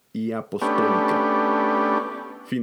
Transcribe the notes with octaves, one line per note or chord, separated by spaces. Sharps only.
A3 B3 C#4 D4 G4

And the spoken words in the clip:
y Apostólica. Fin